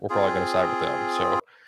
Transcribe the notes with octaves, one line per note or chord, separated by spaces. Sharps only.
C4 F4 G#4